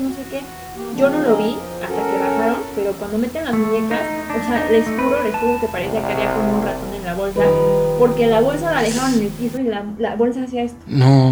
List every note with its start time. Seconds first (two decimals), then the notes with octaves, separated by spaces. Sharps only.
0.07 F#4
0.76 A#3 G4
0.93 C#3 F3 C4 D4
1.24 G#4 A#4 D#5
1.56 F3
1.88 C#4 F#4 A4 A#4
3.53 A3
3.91 D#4
4.30 D4
4.56 D#4
4.86 A3
4.99 B4
5.34 A5
5.72 C2
7.36 D#3 F3 G3 B4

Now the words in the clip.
No sé qué. Yo no lo vi hasta que bajaron, pero cuando meten las muñecas, o sea, les juro, les juro que parecía que había como un ratón en la bolsa, porque la bolsa la dejaron en el piso y la, la bolsa hacía esto, No